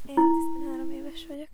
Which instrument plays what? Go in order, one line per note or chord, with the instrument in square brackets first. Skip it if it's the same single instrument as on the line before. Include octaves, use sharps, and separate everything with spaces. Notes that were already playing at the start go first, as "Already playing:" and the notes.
[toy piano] E4